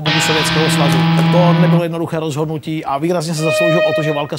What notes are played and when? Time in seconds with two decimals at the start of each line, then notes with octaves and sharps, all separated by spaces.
0.07 E3 D#4
3.38 D#5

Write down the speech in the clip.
boku Sovětského svazu. To nebylo jednoduché rozhodnutí a výrazně se zasloužil o to, že válka